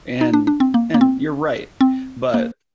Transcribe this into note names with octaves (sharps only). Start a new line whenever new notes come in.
D#4
D4
D4
C4
A#3
A#3
C4
C4
A#3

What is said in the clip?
And and you're right. But